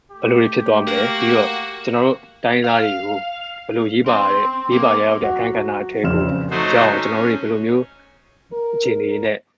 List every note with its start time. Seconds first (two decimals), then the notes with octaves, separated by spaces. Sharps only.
0.11 A3 G4
0.88 A#3 F#4
2.64 F5
4.06 C4
4.72 A#3
5.20 F#3 F#4
6.03 F1 A#1 C#3 C4 F6 E7
6.51 F#3 A3 D#4 F#4 C5
6.90 C#4
8.53 A#4